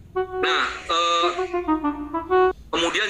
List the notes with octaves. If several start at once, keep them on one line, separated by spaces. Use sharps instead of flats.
F#4
F#4
F4
F#4
F4
D#4
D4
E4
F#4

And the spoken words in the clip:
Nah, uh, kemudian